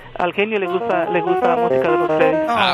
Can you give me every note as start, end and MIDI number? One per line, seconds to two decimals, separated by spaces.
0.65 0.79 65
0.80 0.88 58
0.92 1.05 64
1.06 1.25 68
1.26 1.41 66
1.41 1.55 59
1.56 1.67 58
1.70 1.81 48
1.88 2.04 65
2.09 2.17 51
2.20 2.27 60
2.32 2.46 63